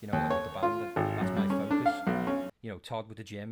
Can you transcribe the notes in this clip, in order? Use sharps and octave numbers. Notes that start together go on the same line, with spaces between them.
D#2
C#5
F4
G#1
F#2
G3
C#4
D4
F5
B1
C#4